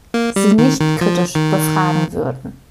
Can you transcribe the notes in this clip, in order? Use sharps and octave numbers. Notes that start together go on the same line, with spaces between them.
A#3
G3
D#3
D#3
F3
D#3